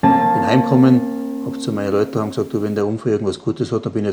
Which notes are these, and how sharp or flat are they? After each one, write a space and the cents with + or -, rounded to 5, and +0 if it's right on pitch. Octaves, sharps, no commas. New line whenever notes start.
A#3 +0 C#4 -45 A5 +0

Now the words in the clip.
Ich bin heimgekommen, habe zu meinen Leuten gesagt, du, wenn der Unfall irgendwas Gutes hat, dann bin ich